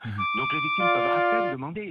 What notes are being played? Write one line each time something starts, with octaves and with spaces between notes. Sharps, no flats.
D6
F4 D5